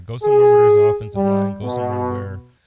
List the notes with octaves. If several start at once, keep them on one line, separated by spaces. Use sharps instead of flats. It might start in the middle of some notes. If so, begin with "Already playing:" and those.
G#4
G3
B2